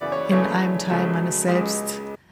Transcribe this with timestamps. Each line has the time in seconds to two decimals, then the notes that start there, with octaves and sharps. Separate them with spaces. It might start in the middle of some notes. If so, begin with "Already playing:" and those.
Already playing: F#2 C#3 E3 B3 D5 E5
0.12 C#5
0.32 D2 C#3 E3 A3 C#5
0.90 C#2 C#3 F#3 A3
1.48 C#2 C#3 G#3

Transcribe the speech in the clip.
in einem Teil meines Selbst